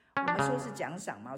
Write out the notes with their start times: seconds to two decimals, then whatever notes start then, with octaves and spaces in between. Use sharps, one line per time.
0.17 C#4
0.28 D4
0.39 C#3